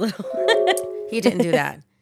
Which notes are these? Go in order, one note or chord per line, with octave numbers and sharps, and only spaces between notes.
C5
E5
F#4
C#5
G#4